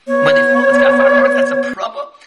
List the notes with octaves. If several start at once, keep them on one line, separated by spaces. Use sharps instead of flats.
B3 C#5